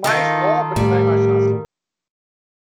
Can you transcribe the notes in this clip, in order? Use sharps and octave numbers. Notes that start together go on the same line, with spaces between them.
D#3 D#4 F4 A4
A2 G3